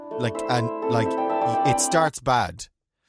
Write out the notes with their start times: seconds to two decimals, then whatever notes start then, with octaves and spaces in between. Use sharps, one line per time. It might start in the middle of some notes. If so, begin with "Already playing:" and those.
Already playing: D4 E4
0.11 A3
0.35 E4 C5 E5
0.59 A3
0.82 C4 A4
0.94 A4
1.05 E4 C5 E5
1.18 D5 G5
1.29 D4 E5 A5
1.41 D5 G5
1.53 A3 D5 G5
1.65 D5 G5
1.77 D4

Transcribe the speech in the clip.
like and like it starts bad,